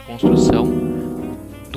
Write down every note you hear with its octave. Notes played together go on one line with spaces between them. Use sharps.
D#3 E3 F#3 G3 A#3 B3